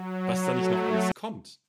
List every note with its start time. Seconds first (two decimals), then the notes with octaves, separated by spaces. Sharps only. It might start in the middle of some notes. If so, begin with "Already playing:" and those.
Already playing: F#3
0.53 A3